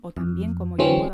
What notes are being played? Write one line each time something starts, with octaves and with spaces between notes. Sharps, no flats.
F2
D3 E3 F#3 C4 C#4